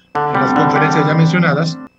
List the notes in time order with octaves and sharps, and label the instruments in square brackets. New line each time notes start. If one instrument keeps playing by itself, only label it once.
[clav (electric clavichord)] D3 [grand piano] D4
[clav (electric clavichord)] G3 [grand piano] C4
[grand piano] C4
[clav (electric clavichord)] D3 [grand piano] D4
[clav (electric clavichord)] G3 [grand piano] D4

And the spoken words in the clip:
en las conferencias ya mencionadas,